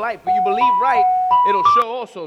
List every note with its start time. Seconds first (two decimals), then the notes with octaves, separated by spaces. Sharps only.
0.27 F#5
0.61 B5
0.95 F#5
1.31 B5
1.65 D6